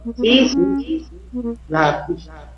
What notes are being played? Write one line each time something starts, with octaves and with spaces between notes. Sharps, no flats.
A#3
B3
C#4
D#4
C#4
B3
A#3